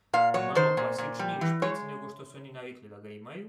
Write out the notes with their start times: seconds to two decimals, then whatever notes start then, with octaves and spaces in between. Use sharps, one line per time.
0.13 A#2 F5
0.34 F#3 C#5
0.55 D#3 C5
0.77 A#2
0.98 A#2
1.19 G3
1.41 E3
1.62 G#3 C#5